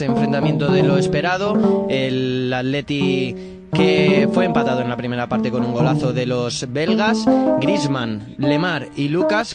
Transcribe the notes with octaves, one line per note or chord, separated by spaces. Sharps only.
A#3
A3
D#3
F#3
D#3
F#3
G3
A3
G3
F#3
D#3
F#3
F#3
G3
A3
A#3
A#3
A3
A#3
D#3
D3
A3
A3
C4
D#4
D4
D4
D#4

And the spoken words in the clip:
enfrentamiento de lo esperado. El Atleti que fue empatado en la primera parte con un golazo de los belgas. Griezmann, Lemar y Lucas,